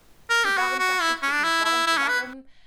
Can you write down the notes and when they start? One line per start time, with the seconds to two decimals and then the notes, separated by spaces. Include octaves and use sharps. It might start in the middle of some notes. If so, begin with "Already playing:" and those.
0.29 A#4
0.44 G4
0.58 F#4
0.79 F#4
1.01 E4
1.22 C#4
1.33 D4
1.44 E4
1.65 E4
1.87 E4
1.97 C#4
2.08 B4